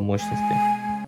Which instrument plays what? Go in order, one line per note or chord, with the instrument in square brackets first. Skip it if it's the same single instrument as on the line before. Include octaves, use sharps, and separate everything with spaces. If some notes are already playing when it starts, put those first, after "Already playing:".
[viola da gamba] G#3 [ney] G#5